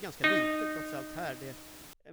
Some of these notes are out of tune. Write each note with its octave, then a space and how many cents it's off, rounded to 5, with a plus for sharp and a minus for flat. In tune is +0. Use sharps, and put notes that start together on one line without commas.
D#4 -15